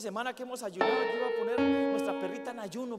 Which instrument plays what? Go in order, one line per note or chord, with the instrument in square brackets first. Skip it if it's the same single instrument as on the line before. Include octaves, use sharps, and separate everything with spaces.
[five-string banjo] A4 [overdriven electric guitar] A#4
[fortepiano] C#4